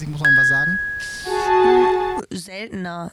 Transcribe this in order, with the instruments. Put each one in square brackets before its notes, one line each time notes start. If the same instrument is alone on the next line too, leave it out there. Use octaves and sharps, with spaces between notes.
[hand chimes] G#6
[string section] F#4 G#4 A5